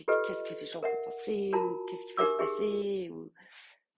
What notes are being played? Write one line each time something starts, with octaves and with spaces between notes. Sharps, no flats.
F4 G4 A4 B4 D#5
A#4 E5 F#5
F4 F#4 A#4 A5 A#5
D#4 G4 A#4 E5 D6 E6
G4 G#4 E5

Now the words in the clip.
qu'est-ce que les gens vont penser ou qu'est-ce qui va se passer ou